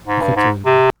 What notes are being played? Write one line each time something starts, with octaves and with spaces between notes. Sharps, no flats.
G#2
G2
G#2
C3